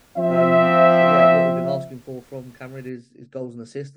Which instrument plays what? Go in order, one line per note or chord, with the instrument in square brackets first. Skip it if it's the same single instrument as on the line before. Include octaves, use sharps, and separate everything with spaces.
[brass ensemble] F3 C4 E5